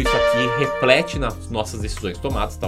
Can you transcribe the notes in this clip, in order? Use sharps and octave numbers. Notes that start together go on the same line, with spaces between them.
A#4 D5